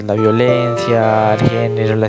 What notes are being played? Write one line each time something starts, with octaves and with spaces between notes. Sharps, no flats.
A4 E6
F4 D5
G3
F3 D#5
B2
G#4